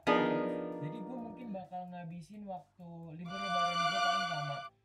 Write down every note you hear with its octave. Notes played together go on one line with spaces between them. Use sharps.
F3 B3 D4 D#4 G#4 A#4
F5 D6 F#6